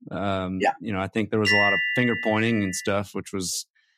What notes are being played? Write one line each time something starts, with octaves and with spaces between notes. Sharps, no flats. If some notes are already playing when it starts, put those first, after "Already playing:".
A6 B6 F7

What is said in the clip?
Um, yeah. You know, I think there was a lot of finger pointing and stuff, which was